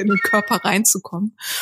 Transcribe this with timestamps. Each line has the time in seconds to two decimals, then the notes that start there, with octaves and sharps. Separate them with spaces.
0.10 F6
0.15 C#7
0.21 A#6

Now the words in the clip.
in den Körper reinzukommen.